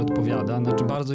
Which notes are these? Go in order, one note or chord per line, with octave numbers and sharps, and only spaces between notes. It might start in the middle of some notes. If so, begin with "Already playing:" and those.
Already playing: D3 G#3 D4
C5
C3 F3 A3 C5
B2 G#3 C4 E4 A4